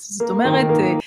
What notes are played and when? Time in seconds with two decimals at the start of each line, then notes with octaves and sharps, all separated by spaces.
0.20 A#3
0.45 D#3
0.69 A#3